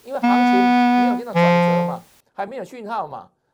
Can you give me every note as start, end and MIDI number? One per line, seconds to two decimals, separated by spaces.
0.23 1.15 59
1.35 1.95 53